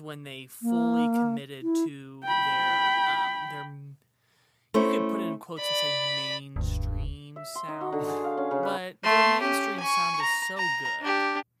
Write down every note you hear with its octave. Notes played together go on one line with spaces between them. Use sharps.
A#3
E4
G5 B5
A3 C#4 E4 C5
D5 B5
E1 D2 G2
E5
C6
D#4
F#4
D3
G#4
F5
C#4
C#3
B4
A3 C6
C#4 G4
G#5 C#6
A#5
A#5
D4 G4